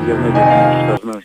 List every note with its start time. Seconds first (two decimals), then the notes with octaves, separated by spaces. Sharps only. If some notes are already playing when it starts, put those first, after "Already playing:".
Already playing: F2 D#3
0.11 C3
0.35 D#3 D#5 G#5
0.50 F5